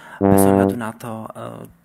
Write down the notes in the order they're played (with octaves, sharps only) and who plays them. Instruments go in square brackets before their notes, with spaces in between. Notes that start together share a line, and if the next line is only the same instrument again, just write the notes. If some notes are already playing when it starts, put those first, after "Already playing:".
[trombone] G2